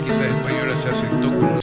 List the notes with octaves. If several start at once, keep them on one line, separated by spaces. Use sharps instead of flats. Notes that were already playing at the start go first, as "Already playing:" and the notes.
Already playing: C3 D#3
A3
D#3
D#4
D#3
A3
B2 D#3
F#3
E3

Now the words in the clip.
quizás española se asentó con un